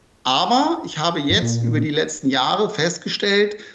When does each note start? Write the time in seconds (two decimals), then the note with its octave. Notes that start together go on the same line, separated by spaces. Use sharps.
1.30 G2
1.36 F3
1.42 A#2